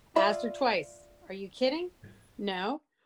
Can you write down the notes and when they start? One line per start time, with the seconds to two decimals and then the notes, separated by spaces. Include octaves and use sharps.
0.16 F4 D5 E5 B5